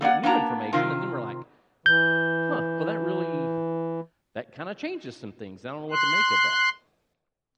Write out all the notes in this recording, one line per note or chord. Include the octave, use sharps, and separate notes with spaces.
A3 A#3 D5 F#5
A#3 B3 D4 A#5
C3 D#3 F4
E3 G6
C6 F#6